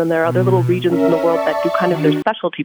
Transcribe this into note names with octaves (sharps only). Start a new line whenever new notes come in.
B2
C#4 A#4 E5
D5 E5 A5 C#6
D#3 D4 F#4